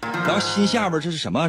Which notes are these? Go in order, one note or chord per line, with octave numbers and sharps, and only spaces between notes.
A#2
F3
G#2